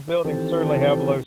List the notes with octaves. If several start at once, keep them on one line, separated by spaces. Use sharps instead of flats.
D#3 E3 C4 G4 A4